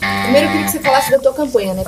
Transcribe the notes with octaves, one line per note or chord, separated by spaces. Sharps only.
G2
D2 A5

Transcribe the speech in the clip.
Primeiro, eu queria que você falasse da tua campanha, né?